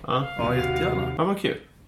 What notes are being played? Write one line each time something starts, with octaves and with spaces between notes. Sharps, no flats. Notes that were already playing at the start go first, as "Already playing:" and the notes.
F5
D#2 C3 F#4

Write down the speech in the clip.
Ja. Ja, jättegärna. Ja, vad kul.